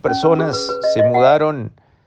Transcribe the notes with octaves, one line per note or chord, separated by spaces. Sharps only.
C#4
B4
G#4
B4
B4
D#5
D#5
F#5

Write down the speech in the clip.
personas, se mudaron